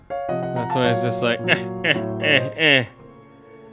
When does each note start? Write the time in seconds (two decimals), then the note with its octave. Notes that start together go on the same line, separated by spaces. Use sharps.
0.10 C#5 F5
0.29 C3 F3 D#5 F#5
0.43 D#5 F#5
0.56 F#5 A#5
0.70 F5 A5
0.84 A#2 F#3 C#5 F5
1.39 A#2
1.44 F#3
1.94 A2 F#3 C#5
2.22 C#5
2.35 C5 D#5